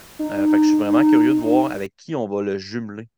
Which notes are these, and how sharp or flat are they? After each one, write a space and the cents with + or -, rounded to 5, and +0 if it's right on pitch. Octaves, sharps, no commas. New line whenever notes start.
D#4 -20